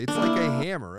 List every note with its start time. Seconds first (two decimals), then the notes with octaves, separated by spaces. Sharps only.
0.08 D4
0.15 A#3
0.22 E4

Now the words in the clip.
It's like a hammer.